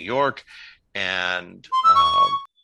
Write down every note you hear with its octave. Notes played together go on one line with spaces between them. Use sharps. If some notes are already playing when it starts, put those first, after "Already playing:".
C6
E6
C#6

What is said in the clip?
york and uh,